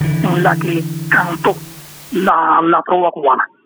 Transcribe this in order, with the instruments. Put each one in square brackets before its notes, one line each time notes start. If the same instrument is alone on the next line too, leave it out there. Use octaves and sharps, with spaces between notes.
[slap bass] D3 E3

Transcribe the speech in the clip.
en la que cantó la, la trova cubana.